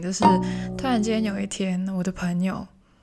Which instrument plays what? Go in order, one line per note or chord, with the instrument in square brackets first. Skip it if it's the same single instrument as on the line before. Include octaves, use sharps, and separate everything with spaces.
[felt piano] B1 [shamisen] D4 A#5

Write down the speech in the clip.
就是突然间有一天，我的朋友，